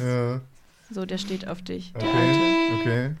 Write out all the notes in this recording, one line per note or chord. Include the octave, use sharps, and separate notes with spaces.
E4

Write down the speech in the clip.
Ja, So, der steht auf dich, der Okay. Alte. okay.